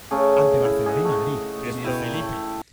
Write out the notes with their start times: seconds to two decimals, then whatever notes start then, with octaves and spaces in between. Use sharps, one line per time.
0.11 C#3 A3 G#4 A#4
0.65 E4
0.86 G#4 D#5 F#5
1.05 A3
1.84 E4 G5
2.14 A3